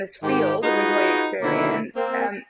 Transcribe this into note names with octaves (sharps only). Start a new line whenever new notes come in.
G#2 D#3 G4
D#4 F4 F#4 G#4 B4 D#5
B2 D3 D#3 A#3 E4
A#3 C4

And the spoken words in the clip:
this field of employee experience um,